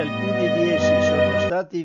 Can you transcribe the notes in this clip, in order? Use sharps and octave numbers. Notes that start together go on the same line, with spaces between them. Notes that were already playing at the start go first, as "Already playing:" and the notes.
Already playing: A2 G3 B3 D#5
F#2 D#3 G3 B3